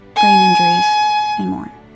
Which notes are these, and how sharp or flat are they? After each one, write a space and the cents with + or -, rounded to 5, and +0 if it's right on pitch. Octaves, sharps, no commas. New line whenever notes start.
G#5 +25